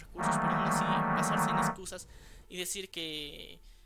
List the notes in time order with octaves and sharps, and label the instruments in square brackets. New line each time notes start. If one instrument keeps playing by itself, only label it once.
[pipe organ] D#3 E3 F#3 G3 A3 A#3